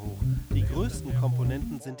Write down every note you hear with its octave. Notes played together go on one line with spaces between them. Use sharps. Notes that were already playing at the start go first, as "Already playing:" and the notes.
G1
C3
D4
G1
C#2
A1
D#2
B2
C#2
A#3